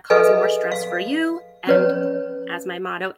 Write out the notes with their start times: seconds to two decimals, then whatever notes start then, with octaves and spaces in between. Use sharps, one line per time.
0.10 G#4 A4 B4 D#5 E5 G#5
0.72 F5
1.67 C#4 B4 C#5